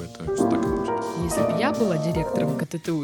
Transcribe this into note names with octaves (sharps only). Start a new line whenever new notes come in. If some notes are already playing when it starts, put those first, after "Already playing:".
Already playing: A#2
G4
A2 G3 A#3 F4
G4
A#4
D#5
A#2 A3 D5
D#5
A#4
C5
C3 G3 A#3 D5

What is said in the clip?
это, что так и будет. Если бы я была директором КТТУ,